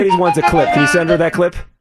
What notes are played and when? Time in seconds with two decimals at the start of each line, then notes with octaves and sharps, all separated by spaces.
0.09 A#5
0.26 G#5
0.42 F4 G#5
0.55 G5
0.60 D#4
0.65 F5
0.72 D#4
0.76 D4
1.09 D#5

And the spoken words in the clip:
Mercedes wants a clip. Can you send her that clip?